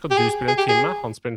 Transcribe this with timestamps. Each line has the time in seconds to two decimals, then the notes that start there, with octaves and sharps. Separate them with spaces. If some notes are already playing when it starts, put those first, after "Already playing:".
0.11 G4
0.18 G#4
0.48 G#4
0.58 G4
0.69 G#4